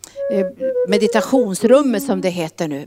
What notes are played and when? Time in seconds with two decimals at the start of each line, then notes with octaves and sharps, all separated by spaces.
0.16 C#5
0.60 C5
0.73 B4
0.88 A#4
1.02 A#4
1.13 C#5
1.34 B4
1.59 G#4
1.73 D4
1.88 C#4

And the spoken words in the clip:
eh, meditationsrummet som det heter nu.